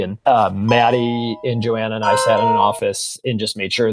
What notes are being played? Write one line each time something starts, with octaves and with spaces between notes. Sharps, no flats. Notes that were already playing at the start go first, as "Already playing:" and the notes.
D#5 G#5 B5
C5 A#5 E6 F#6
A#4 E5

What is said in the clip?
And uh, Matty and Joanna and I sat in an office and just made sure